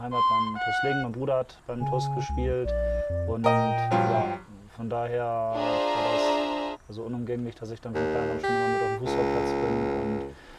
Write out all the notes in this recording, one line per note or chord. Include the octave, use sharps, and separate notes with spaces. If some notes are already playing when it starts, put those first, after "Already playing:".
C6
F#5
C#3 G#5
C#2
A#1 D5
F2
A#2 A#4 D#5 G5
G2 F3 F#3
D4 F4 G#4 C5 E5 A#5
D#2
G4
C#2